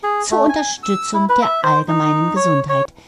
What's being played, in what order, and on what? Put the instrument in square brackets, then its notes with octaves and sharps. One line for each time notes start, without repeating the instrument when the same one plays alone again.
[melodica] G#4
A3
G#5
E6
E4
B4
E5
C5
D#4
C#5
C#5